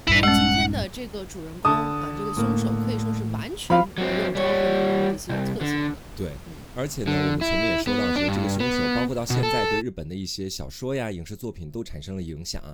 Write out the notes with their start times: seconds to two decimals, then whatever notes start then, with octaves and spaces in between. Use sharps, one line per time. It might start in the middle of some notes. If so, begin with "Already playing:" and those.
0.07 A#1 G2 E4 B4
0.23 G#3 C#4 F#5
1.65 D3 A5 D#6
2.37 A2 A#3
3.70 F3 C4 F4 F5 B5
3.98 F#3 C4
4.35 G3 C#5
5.29 C2
5.61 D3
7.07 D3
7.41 E4
7.87 B3
8.16 D4
8.28 G2
8.60 B3
9.30 B2
9.43 A4